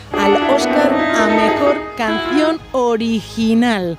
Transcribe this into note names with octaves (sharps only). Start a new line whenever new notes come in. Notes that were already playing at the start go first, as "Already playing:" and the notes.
D4 G#4
A4
F#4
E4
A#3
B3
C4
C#4
D4 D#4
E4
F4
A#4
A4
G#4
G#4
E4
F#4
F4
F#4